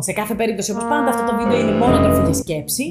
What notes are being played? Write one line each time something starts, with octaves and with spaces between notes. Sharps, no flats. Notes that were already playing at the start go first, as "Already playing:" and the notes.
A#3
G2 E3 C5
F1 C#4 B4 D#5